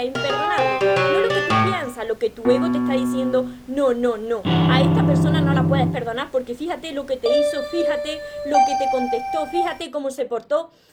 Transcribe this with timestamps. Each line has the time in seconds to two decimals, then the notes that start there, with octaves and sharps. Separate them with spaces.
0.15 A#4
0.30 G#4
0.58 C4
0.81 G3
0.96 F#3
1.30 D4
1.50 A2
2.45 B2
4.45 G2 D3 E3 G4 F#5
7.26 D5
8.54 G5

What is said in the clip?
es imperdonable. No lo que tú piensas, lo que tu ego te está diciendo, no, no, no. A esta persona no la puedes perdonar porque fíjate lo que te hizo, fíjate lo que te contestó, fíjate cómo se portó